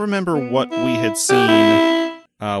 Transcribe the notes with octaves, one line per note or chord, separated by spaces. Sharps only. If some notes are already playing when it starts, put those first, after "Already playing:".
B3
E4
G4
E4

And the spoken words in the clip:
remember what we had seen uh,